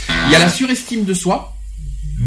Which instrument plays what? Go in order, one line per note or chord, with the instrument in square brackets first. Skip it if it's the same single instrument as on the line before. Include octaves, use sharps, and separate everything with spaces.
[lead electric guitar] E2